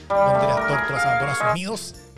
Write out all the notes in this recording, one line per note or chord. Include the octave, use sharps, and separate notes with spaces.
G3
A3
A#4
G#4
F5
C#6
G#3